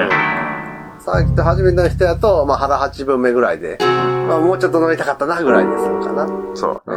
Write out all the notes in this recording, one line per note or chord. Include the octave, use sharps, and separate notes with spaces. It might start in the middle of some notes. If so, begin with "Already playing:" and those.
D3 D#3 F#3 A3 D4 E4
A#1 F2 C3 E3
C3 C4 F#4 G#4
G3 D4 E4 F#4 A4 A#4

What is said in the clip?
ううんん。サーキット始めた人やと、まあ腹8分目ぐらいで、うん。まあもうちょっと乗りたかったなぐらいで済むかな。そうね。